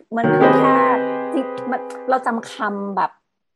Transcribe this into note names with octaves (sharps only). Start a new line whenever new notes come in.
D#3 F#3
C4 G4 G#4 B4 C5 D#5